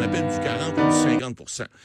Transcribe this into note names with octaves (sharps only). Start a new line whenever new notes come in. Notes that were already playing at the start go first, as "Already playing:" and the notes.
Already playing: G2 D#3 G3 B3
D#3 B3 D#4 B4 D5